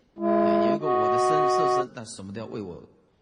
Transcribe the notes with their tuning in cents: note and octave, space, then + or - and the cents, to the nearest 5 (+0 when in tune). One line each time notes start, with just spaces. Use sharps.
G#3 +0 E4 +45
F#4 +0 D#5 +0